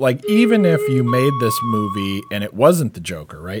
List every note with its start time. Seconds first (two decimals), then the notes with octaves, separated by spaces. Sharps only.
0.23 G#4
1.07 C#6